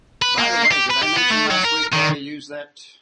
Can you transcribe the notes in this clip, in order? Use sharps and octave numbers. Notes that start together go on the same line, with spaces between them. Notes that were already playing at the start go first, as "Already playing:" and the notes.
B4
A#3
G4
B4
G4
B3
A3
F#3
A#4
D#3